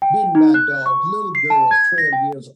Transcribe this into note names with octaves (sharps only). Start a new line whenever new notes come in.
G5
D#4
F#6
C#6
C7
A5
G#6
A#6
G5